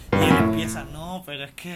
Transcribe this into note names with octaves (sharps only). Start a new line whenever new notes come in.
G2
F2
F#2
A2